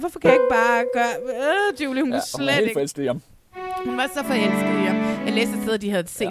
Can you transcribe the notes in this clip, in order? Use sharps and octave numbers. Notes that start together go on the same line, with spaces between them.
B4 C5
F#4
D3 G3 A3 D4 E4
G#3 B3 C#4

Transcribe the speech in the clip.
Hvorfor kan jeg ikke bare gøre... Øh, Julie, hun Ja, og hun er slet helt ikke... Hun var så forelsket i ham. Jeg læste et sted, at de havde set ja.